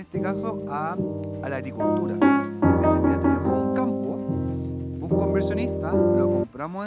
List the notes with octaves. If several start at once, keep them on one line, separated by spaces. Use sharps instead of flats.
G#2 D#3 G3
G2 D#3 G3
G#2 F3 D#4
C#4
F2 D#3 G3 C#4
D#4
C#4
C#4
G#2 G3 C4
F2 C3 D#3
F2 D#3 G3
G2 F3